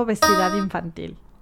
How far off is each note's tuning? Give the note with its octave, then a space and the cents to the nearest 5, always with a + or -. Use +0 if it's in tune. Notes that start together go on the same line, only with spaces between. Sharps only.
D#4 +15 D#5 +0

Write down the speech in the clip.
obesidad infantil?